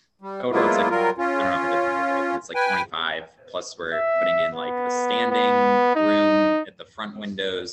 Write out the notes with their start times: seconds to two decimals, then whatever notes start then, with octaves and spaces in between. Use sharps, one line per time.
0.21 G3
0.52 F#3 G#3 A#3 B3 E4 F4
0.90 F#3 G3 F4 A#4
1.18 C#4 F4
2.55 B4 G5 G#5
3.93 E5
4.55 B3
5.31 B3
5.96 D#4